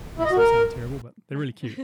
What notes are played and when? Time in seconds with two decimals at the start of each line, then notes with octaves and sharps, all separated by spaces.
0.18 E4
0.25 D#5
0.31 F#4
0.38 A#4